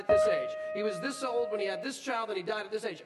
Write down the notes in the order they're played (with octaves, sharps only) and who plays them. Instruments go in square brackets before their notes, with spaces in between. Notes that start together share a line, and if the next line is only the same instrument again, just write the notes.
[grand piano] D#5